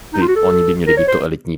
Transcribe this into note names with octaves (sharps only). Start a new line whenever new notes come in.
D#4
F4
F#4
A4
A#4
C#5
C5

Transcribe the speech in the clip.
by, oni by měli být to elitní